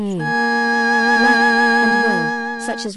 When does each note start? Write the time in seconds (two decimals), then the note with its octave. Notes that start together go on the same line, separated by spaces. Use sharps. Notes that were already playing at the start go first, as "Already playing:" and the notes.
0.23 A#3 G#5